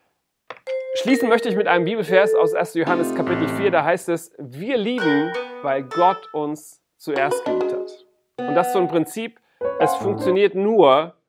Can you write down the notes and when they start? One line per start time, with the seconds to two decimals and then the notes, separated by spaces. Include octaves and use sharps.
0.67 C5
1.10 A#4
2.08 A4
2.86 C3 A3 D#4 F4
3.27 A1
4.98 A#4 G5 F#6
5.34 B3
5.91 A4
7.16 F#4
7.31 B4
7.46 D4 F#4 D#5
7.61 G#3
8.38 B3
9.61 B4 C#5
9.79 B4 C5 F5 F#5 G#5 C6
10.00 A2
10.18 D4 C5